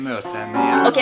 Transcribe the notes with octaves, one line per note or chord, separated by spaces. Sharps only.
F3
F#3 G3 C4 C#4
C4 F#4 A4 C5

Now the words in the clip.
møte henne igjen Ok,